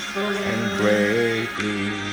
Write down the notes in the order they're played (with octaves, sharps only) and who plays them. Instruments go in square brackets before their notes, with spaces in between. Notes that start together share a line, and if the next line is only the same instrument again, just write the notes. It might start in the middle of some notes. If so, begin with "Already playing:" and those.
[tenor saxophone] G3
G#3
G3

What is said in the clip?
and greatly